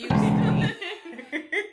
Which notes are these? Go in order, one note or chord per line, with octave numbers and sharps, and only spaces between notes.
E1 C#2